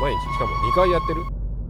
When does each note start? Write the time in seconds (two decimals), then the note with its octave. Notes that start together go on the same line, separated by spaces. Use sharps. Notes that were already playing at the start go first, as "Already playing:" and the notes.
Already playing: B5
0.28 C#6